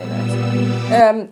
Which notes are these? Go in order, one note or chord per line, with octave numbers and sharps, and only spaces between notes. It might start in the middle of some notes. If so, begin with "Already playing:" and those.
Already playing: A#2 G3 B3 E6
D6